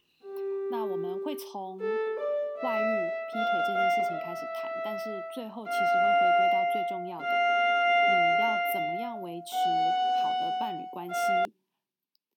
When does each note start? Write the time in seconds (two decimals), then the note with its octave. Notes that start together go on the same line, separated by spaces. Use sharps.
0.24 G4
1.80 A4
2.19 D5
2.57 E5
3.34 F5
3.74 F5
4.12 E5
5.68 F5
7.22 F5
9.55 F#5
11.10 F5